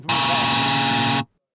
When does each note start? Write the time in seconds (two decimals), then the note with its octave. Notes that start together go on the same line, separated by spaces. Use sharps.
0.09 A#2 C#3